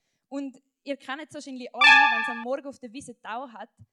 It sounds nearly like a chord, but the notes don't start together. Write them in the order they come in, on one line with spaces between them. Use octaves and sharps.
D6 A5 G#5